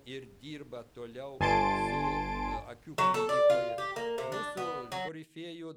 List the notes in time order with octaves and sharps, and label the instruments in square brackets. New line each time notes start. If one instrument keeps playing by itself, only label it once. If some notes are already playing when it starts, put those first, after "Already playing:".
[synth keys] G1 G#5 A5 C6 A6 D7
[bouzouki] F#3
A4
D5
F4
G4
A#3
C3
D4
B3
F#3